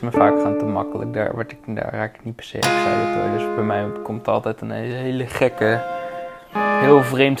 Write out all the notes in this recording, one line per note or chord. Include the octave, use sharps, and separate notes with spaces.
D4 A4
G#3 F4
C5 F5
G#3 D5